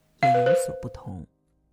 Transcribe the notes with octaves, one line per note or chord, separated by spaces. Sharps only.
F5
B4
C5